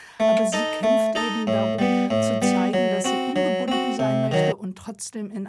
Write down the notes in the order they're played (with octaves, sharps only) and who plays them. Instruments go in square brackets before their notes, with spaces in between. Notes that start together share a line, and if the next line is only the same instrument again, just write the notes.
[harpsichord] A3
D#4 A4 D#5
A3
D#4 A4 D#5
A2
G3 B3
A2
G3 B3
F#3
C4 F#4
F#3
C4 F#4
C3
D#3 F#3